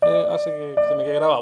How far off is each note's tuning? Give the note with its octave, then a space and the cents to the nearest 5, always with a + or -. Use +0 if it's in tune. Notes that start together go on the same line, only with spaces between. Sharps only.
D5 +20
D5 +20